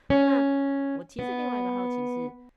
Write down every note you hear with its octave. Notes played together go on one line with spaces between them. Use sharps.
C#4
B3